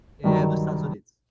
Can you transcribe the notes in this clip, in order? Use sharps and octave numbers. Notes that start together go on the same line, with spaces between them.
G2 D#3 F#3